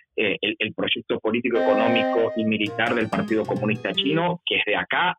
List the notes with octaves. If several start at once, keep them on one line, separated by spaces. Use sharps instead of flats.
C4 D#5
A#2
D4
G5
G#3
F#4
C3
B2
G#4
G3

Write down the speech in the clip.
eh, el, proyecto político, económico y militar del Partido Comunista Chino, que es de acá